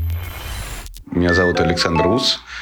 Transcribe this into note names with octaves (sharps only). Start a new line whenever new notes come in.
A6
C5 F#5
C#6
E5 A5